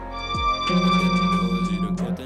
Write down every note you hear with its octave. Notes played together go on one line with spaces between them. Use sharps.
D6
F3 F#3